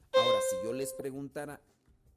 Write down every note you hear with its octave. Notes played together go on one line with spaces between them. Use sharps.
C5